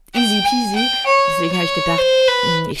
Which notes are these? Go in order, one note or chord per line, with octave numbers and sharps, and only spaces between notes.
G5
G#5
G5
C#5
C#5
C5
B4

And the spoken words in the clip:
easy peasy. Deswegen habe ich gedacht, hm, ich